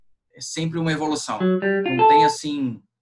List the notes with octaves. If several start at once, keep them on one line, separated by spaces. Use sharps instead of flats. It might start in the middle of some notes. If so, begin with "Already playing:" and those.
F#3
G3
F4
A4